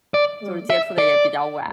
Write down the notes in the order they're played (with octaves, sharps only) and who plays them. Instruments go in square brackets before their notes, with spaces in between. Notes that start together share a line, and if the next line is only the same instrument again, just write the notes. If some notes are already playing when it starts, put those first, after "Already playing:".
[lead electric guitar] D5
E5
D5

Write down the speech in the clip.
就是嗯接触的也比较晚。